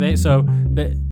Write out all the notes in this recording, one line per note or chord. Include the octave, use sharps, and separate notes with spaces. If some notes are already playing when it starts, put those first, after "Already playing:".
Already playing: F#3
E2
C#3
C3
C#2
C#2